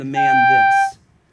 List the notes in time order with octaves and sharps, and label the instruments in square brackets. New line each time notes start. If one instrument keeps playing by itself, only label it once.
[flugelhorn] G5